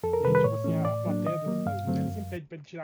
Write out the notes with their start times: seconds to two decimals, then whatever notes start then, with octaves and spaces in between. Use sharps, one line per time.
0.03 F2 A4
0.13 A#4
0.24 C3 D#3 G3 B4
0.35 B4
0.44 A2 C#5
0.64 E3 A3 C#4
0.85 A2 D5
1.06 F#3 A#3 D4
1.26 D#3 D#5
1.46 F#3 A#3
1.66 G2 F5
1.87 D3 F#3 A3 C4
2.07 F#2